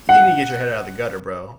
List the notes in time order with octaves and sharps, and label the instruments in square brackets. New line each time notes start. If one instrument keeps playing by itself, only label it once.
[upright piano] F#5